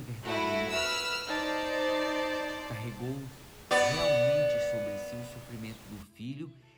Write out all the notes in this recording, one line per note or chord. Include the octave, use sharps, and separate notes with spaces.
A3 E4 F#4
B4 E6 F6
D#4 C5 D5 A5
B3 D5